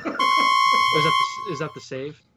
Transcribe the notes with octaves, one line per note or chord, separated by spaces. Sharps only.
C6 C#6